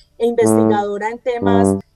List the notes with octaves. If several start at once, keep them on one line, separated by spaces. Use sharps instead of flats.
A2
G2